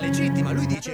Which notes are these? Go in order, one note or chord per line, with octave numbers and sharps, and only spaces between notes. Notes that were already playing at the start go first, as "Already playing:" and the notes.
Already playing: F#2 C#3 F3 C#4